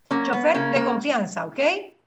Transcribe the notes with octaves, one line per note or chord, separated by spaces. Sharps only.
F#3 A#3 C#4
B3
C#3 A#3 C#4
A#3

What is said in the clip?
chofer de confianza, ¿ok?